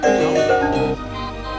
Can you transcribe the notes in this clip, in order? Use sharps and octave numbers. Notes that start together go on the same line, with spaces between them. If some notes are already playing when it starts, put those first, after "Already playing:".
G#3 C4 A#4 D5 F#5
F2 D#3
D#4 F#4 D#5
A#4 C5 F#5
D4 A5
C2 G#5